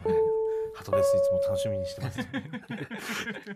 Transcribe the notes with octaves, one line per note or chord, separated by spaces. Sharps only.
A4
C#5